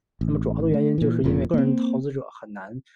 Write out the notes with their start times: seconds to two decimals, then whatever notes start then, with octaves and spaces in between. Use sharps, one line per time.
0.21 A1
0.74 A3
0.98 A#2 E3
1.24 F1 F2 A#2
1.54 A#3 C4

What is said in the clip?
那么主要的原因就是因为个人投资者很难